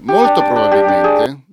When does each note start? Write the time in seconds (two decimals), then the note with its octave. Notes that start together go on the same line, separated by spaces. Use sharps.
0.08 G4
0.25 D4
0.40 D5
0.56 D4
0.71 G4
0.88 D4
1.04 G#4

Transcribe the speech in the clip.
Molto probabilmente.